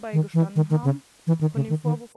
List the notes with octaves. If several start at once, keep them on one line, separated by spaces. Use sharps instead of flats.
D#3
E3
D#3
D#3
C#3
E3
D#3
C#3
D#3
D#3